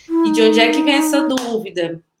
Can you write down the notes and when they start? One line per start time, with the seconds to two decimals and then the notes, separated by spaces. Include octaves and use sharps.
0.09 E4
0.27 D#4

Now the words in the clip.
E de onde é que vem essa dúvida?